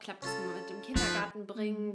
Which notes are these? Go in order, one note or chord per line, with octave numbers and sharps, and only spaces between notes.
C#4 F4 A4
F3 D#4 B4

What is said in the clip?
Klappt es mal mit dem Kindergarten bringen?